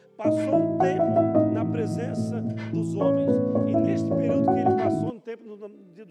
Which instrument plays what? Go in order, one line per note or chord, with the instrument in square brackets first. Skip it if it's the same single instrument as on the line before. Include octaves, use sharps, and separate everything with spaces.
[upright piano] A2 D#4 D#5
E3 E4 E5
E3 F#4 F#5
E4 E5
A2
E4 E5
A2 D#4 D#5
E3
E3
A2
A2
E3
E3 C#4 C#5
A2 B3 B4
A2 C#4 C#5
E4 E5
E3
E3 C#4 C#5
C#4 C#5
A2
F#4 F#5
G#2 F#4 F#5
E4 E5
D#3